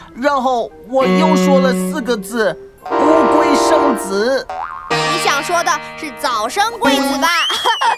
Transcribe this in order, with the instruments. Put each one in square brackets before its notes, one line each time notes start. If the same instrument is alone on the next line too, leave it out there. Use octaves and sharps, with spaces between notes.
[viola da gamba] F#3
[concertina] D4 E4 F4 G4 A#4
[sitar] D#3 A#3 D#4
[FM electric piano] C4 [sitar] C#4